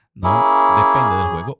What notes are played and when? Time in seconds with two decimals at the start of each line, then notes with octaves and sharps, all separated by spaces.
0.24 A#3 C#4 E4 G#4